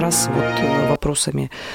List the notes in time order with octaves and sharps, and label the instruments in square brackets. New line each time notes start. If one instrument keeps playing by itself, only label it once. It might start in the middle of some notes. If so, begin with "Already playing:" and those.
Already playing: [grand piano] F3 A#3 F4
A#2
[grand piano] F4 [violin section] A#4 D#5
[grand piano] A#3